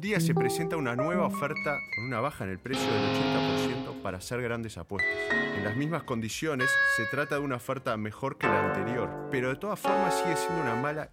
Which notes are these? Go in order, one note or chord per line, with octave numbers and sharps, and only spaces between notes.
E3
G4
D#5
G3
C#6
C#7
C7
C4 G#4
E4 F#4 G#4 B6
D3 A#3 C4 A#6
C#5 G#6
G1 D3 F3 A4 A5
C#4 F#4 G#4 A4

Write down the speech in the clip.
día se presenta una nueva oferta con una baja en el precio del 80% para hacer grandes apuestas. En las mismas condiciones se trata de una oferta mejor que la anterior, pero de todas formas sigue siendo una mala